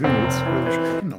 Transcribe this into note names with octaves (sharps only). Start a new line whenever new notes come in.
F1 C4
F1
E3
E3